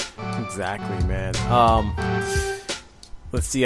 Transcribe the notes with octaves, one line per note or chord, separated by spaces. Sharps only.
A2 F#3 D5
A2 F#3
A2 F#3 C5
A#4
A#4
A2 F#3 G4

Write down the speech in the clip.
Exactly, man. Um, let's see.